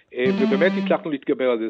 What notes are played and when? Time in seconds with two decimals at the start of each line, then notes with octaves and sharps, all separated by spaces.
0.26 G3
0.38 A3
0.51 G3